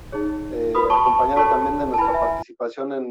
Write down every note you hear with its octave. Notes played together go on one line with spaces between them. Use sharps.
D#4 G#4 C#5
F#4 B4 B5 D#6
A5 C#6
A5 C#6
F#4 A4 C#5 A5 C#6
A5
E4 B4 G#5 B5
E5 G#5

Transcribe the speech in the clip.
eh, acompañado también de nuestra participación